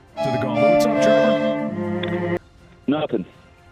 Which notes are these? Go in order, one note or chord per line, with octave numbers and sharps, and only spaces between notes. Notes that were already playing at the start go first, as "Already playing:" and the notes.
D3 A3 D4 E5 G#5
D5 F5
C5 E5
G#2 F3 G#3